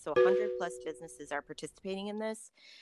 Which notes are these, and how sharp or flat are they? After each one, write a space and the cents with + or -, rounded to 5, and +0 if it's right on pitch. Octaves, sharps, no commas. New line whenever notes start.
F#4 +0 B4 +0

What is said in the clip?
So 100 plus businesses are participating in this.